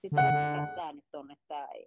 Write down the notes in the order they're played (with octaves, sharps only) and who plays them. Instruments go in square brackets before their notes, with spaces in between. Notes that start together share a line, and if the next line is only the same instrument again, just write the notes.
[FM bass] D3
[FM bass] C#3 [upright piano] F#5
[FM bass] D3